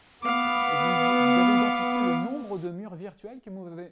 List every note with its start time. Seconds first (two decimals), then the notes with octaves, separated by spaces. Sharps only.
0.23 B3 F5 D6